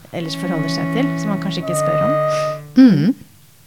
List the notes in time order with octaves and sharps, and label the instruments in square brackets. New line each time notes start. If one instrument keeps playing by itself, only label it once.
[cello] E3 C#4
[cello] D3 [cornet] D#5